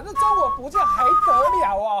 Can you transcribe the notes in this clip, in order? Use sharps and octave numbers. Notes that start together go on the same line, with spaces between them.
C#6
D#6
D6
E6
D#6
D#6
D6
C6
B5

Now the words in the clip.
那中国不见还得了啊？